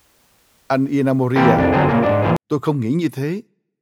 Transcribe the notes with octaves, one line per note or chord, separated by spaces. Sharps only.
E3 A#3 C4 G4 A4
C2 F2 D4
G1 D3 F#3 C4 D4 G#4
A#2 C#3 A#3
G#2 D4 D5
A#2 E3 F3 G#4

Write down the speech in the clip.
Anh Inamori à, tôi không nghĩ như thế.